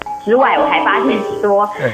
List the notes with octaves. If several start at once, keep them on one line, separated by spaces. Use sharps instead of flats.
G#5
A#4 E5 F5 G5 A5 D#6
C#4 D#4 C#5 D5 D6
B5
G4 D6 E6
G#4 A#4 C#5 D#5 G5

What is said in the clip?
之外，我还发现说